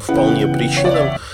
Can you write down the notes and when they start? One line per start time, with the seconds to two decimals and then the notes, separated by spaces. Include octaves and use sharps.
0.09 C#3 E3 B3 F#5
0.18 G5
0.26 F#5
0.77 C#5
0.85 D5
0.94 E5